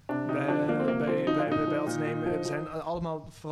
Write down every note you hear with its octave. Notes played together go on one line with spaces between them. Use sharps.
C3 D4
C3 D#4
F3 D4
F3 A#3
C4
C3 A#3
F3 C4
F3 D#4
F4
A#2 D#4
F3
A#2
A#2
F3
F3